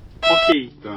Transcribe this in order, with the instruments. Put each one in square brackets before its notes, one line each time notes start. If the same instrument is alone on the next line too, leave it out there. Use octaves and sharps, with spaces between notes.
[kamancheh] E5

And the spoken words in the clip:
ok, Tá.